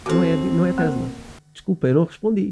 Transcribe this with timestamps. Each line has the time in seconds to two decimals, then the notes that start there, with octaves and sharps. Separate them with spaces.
0.06 D#2 C4 F#4 A4
0.78 A#3 A#4